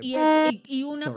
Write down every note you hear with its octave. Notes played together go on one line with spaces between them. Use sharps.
D#4